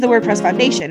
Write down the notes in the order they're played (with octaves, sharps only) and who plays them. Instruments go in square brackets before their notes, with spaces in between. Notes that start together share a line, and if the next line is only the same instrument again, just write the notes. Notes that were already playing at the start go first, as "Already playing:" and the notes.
[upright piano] C#4 [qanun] E4
[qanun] F3
[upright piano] G#3
[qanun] C#4
[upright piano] G3 [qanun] A#3